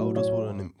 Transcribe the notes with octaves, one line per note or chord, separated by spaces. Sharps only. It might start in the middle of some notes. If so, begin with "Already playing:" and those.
Already playing: A2 F#3
C#5